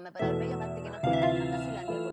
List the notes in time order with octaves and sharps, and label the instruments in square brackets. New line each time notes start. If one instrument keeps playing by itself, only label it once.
[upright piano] E2 B2 A3 [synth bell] E5
[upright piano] D2 C3 E3 [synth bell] F5
[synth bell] E5
F4 F5
[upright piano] E3 A3 E4